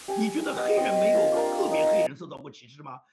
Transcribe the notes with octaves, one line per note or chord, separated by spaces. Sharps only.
G4 G#5
B3 D#5
C4 D#5
A#3 F4 F5 A5
A#3 D4 F4 D6
D#4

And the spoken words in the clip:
你觉得黑人没有个别黑人受到过歧视吗？